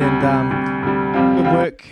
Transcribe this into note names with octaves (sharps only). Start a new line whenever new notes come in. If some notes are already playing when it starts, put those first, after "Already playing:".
Already playing: D2 C3 G3
D2 C3 G3
D2 C3 G3
D2 C3 G3
F2 C3 G3 C4 F4
C3 G3 C4 F4